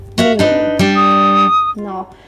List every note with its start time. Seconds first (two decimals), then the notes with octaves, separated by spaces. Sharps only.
0.18 F#4 E5 F5
0.39 D4 D#4 B4
0.79 G3 D4
0.96 D#6